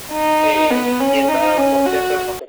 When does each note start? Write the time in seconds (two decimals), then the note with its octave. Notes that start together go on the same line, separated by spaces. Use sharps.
0.12 D#4
0.70 B3
1.00 C#4
1.28 D#4
1.57 C#4
1.86 F#4